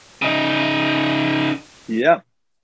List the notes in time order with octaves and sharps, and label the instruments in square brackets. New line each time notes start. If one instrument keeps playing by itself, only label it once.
[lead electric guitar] C#3 D#4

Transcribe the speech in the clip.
Yeah.